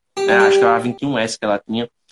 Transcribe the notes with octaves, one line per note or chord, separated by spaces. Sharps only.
G4
G3
G4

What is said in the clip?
né, acho que é o A21S que ela tinha.